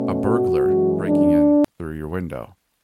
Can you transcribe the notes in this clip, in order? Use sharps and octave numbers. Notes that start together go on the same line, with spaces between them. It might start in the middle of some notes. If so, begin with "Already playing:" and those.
Already playing: B2 A3 C#4
F#4
F#2 E3 G#3
D4